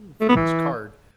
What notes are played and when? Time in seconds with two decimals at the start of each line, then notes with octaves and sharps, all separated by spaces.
0.21 A3
0.29 B3
0.36 E3